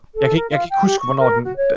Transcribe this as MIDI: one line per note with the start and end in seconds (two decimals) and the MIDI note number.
0.15 0.33 69
0.36 0.47 70
0.50 0.64 65
0.70 0.83 79
0.85 0.96 67
0.99 1.17 85
1.19 1.38 70
1.44 1.55 66
1.56 1.71 73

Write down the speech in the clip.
Jeg kan ikke, jeg kan ikke huske, hvornår den,